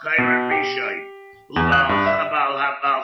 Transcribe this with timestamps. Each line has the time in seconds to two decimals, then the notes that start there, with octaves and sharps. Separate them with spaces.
0.18 B2
0.51 G4
1.56 E2
1.72 F#6
1.89 G2
2.06 E5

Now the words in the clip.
Kairan Rishai.